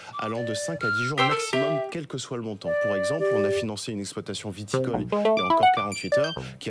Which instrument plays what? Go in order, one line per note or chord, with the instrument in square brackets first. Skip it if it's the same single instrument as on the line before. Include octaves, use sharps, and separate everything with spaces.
[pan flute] D6
D5
F6
[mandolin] G4 C5 E6 [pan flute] G5
[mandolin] A4 [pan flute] A#4
[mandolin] G4 [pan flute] E5
[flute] D5
[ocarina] G4 [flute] D5
[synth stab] C3
B1
G#3
A3
D6
E4
F#5
D6
D7
D5
G6
C2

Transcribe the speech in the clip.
allant de 5 à 10 jours maximum, quel que soit le montant. Pour exemple, on a financé une exploitation viticole il y a encore 48 heures qui